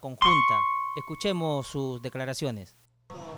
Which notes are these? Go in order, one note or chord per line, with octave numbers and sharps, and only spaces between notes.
C6 C#6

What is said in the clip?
conjunta. Escuchemos sus declaraciones.